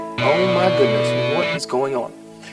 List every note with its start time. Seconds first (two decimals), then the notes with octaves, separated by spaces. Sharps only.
0.19 B2 D5
1.42 E3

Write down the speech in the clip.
oh my goodness, what is going on?